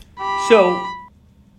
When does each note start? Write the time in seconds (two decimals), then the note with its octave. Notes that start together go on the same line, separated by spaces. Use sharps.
0.20 G4 B5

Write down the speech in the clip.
So,